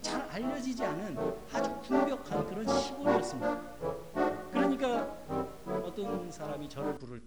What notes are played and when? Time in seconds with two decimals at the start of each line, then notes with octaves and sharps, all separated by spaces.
0.03 E3 G#3 B3 D#4
0.40 C#3 E3 A3 C4
0.78 A3 D4 F#4
1.15 F2 C3 D#3 F#3 A3
1.53 G#2 E3 A3 C#4
1.90 F#3 A3 D4 G4
2.27 D#2 D3 F3
2.65 F2 D3 F#3 A#3 C#4
3.03 A#2 G3 A#3 D4 F#4
3.40 F3 A#3 D4
3.78 F2 C#3 E3
4.15 G#2 F3 A3 D4 F#4
4.52 F#3 A#3 D4 G4
4.90 G2 E3 G#3 C#4
5.27 F#2 D#3 G3 C4
5.65 D#2 D3 F#3 B3 E4
6.02 G2 D3 G3 A#3
6.39 G#2 D#3 G#3
6.78 D3 G3 B3 D#4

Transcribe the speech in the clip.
잘 알려지지 않은 아주 궁벽한 그런 시골이었습니다. 그러니까 어떤 사람이 저를 부를